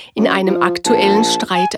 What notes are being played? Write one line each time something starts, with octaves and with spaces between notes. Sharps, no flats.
F#2
F3
A#1 A5
G#5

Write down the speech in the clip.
in einem aktuellen Streit